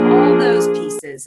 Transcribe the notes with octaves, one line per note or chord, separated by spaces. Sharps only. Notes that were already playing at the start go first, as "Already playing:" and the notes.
Already playing: F3 A#3 D4 G#4